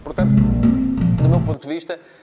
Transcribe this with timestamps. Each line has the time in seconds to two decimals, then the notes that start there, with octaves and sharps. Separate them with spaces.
0.18 C3 G#3
0.37 A#1
0.63 A#3 C4
0.97 A#2 F3
1.18 E2 C3
1.33 A2